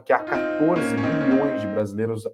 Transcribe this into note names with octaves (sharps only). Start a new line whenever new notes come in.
D#4
F4
C4 D#4
A#3 C#4
C#4
C4 D#4
C#4
C4 D#4